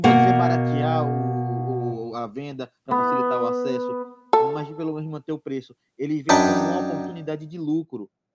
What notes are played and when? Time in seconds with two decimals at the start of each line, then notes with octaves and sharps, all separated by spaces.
0.04 B2 A#3 A#4 F#5
2.91 B3
4.33 A4
6.29 F#2 D4 D#4 G5 A5 B5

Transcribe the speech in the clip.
vou dizer baratear o, o a venda para facilitar o acesso, mas pelo menos manter o preço. Eles vêm como uma oportunidade de lucro.